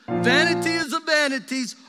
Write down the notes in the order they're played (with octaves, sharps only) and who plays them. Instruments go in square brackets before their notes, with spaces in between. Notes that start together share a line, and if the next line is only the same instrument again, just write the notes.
[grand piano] A#2 F3 F5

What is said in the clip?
Vanity is of vanities.